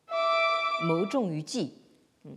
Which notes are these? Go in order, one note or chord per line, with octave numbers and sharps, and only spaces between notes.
E5 D6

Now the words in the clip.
mo zhong yu ji.